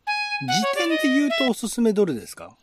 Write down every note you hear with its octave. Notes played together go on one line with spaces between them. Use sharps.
G#5
F#5
C#5
D5
D#5
E5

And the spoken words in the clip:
時点で言うとおすすめどれですか？